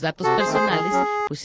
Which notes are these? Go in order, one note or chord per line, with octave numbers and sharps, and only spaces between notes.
C3 F#4 A4
G#4 C5
D#3 A3 C4
G#4 C5
D#3 G#4
F#3 C#4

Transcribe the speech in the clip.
datos personales pues